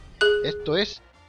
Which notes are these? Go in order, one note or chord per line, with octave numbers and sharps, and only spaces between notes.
G#4 F#6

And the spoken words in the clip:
Esto es,